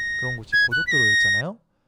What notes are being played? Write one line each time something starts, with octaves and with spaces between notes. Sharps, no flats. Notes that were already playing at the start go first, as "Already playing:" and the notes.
Already playing: A#6
G#6
F#6
B6
A#6